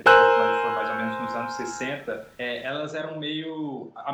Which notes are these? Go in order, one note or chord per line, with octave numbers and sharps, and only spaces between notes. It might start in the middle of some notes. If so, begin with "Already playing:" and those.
A#4 C5 G#5 E6 F#6